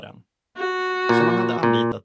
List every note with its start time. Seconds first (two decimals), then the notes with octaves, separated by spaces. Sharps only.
0.57 F#4
1.09 A#2
1.63 A#2